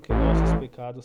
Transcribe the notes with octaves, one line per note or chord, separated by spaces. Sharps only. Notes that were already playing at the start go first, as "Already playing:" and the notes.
A1